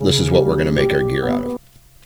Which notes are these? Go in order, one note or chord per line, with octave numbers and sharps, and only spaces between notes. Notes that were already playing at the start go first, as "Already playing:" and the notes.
Already playing: C#3
G3
G4
B3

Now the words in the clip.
This is what we're going to make our gear out of